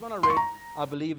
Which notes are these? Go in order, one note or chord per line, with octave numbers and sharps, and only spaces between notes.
C6
C#6
A#5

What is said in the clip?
one I read, I believe,